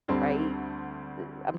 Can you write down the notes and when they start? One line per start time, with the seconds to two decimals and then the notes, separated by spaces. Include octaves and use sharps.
0.08 D2 D3 G3 C4